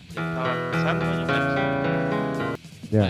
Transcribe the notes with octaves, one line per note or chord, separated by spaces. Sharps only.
E2
B2
E2
E2
C#3
G3
E3
G#3
A#2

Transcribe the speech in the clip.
estaba empezando yo, cacho. Ya.